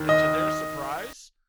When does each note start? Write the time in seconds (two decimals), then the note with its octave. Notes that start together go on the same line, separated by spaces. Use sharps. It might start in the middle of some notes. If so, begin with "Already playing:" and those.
Already playing: D#2 D#3
0.09 D#5